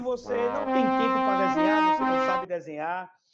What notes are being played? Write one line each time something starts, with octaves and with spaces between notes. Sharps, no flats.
G#2
C4
D#4
C4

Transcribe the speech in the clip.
você não tem tempo para desenhar, você não sabe desenhar,